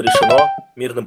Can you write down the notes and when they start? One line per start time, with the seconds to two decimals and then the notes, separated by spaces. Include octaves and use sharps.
0.07 F#5
0.15 C#5
0.23 G5
0.30 E5
0.38 G5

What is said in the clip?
решено мирным